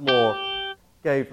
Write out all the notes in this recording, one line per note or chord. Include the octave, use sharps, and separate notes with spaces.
G4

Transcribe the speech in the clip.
law gave